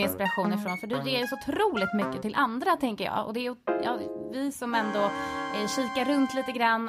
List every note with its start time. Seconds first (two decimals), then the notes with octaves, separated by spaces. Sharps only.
0.02 F#2
0.25 A#5
0.44 G#3
0.68 C#7
0.93 C#3
1.23 G#5
1.77 F5
2.01 C3
3.67 E4 F4 G#4 C5 D#5
4.72 D#3 C#4 G5 C6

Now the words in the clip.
inspiration ifrån? För du ger så otroligt mycket till andra tänker jag. Och det är ja, vi som ändå eh, kikar runt lite grann